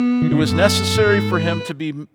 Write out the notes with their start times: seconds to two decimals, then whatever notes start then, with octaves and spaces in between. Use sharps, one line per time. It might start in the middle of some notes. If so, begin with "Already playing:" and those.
Already playing: B3
0.22 D#3
0.31 C#3
0.41 G#2
0.49 F#2 A4
0.95 A2
1.06 G#2
1.34 B4